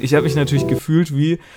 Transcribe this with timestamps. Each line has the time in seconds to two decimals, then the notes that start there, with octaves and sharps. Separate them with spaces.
0.15 E2 F#4 A4
0.56 B2 F#3 E4 G4